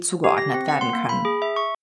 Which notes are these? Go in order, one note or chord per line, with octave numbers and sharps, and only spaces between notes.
G4
A#6
C4
F#5
C6
A#3
B5
G#4
E5
C#6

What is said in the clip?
zugeordnet werden können.